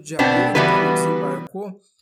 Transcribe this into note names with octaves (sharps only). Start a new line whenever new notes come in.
B2 B3 C4 D4
E3 G3 B3 F#4 B4